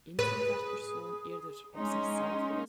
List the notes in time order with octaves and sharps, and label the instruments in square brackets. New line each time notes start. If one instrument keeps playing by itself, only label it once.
[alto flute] G#4 [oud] B4
[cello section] G#3 C#4 D#4 [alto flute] C6